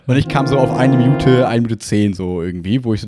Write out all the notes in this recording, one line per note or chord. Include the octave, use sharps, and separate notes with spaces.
D#3 E3 A#3 C4 F4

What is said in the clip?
Und ich kam so auf eine Minute, eine Minute zehn so irgendwie, wo ich so